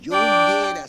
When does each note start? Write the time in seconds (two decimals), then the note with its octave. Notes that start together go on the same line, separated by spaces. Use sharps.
0.11 D4 D5 G5